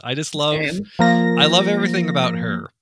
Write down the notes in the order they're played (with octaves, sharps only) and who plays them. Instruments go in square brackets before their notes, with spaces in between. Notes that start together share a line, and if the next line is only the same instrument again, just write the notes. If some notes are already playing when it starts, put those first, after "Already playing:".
[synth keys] F3 A#3 A#6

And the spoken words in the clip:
I just love, Same. I love everything about her.